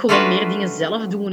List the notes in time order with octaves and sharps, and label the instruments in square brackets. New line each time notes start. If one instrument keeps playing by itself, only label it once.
[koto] A3 C#4 D4 F4 F#4 B4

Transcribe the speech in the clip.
gewoon meer dingen zelf doen